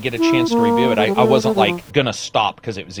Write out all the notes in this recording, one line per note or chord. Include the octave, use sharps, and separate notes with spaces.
E4
A#3
A3
G3
A3
A3
G3
F3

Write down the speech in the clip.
get a chance to review it, I, I wasn't like gonna stop because it was